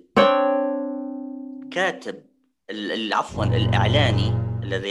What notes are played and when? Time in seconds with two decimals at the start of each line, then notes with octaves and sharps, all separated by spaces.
0.17 C4 D4 C#5 G5
3.30 F#1 A#2